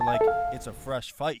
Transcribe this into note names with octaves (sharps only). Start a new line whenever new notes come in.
A5
G#5
E5
A4
F5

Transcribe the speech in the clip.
Like it's a fresh fight.